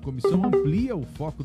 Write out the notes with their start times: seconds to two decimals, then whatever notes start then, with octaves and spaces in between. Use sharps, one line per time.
0.24 G4
0.34 F#3
0.44 B3
0.53 G4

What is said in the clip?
Comissão amplia o foco